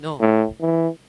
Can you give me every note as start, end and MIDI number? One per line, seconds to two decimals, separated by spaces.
0.20 0.46 45
0.61 0.88 52